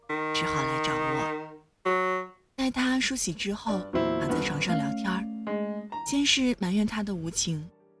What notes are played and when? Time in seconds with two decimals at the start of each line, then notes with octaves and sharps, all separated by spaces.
0.10 D#3
1.85 F#3
3.68 G2 D5
3.93 E2 A#2 F#3 C4 E4
4.29 D#1 G2 B3
4.69 A3 B3 C#4 F5
5.47 G#3
5.92 A#5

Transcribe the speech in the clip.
只好来找我。待他梳洗之后，躺在床上聊天儿，先是埋怨他的无情，